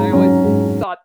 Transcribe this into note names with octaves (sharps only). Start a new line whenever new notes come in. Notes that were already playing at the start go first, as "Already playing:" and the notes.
Already playing: G#2 F#3 C#4 A#5
F#3 C#4
G#2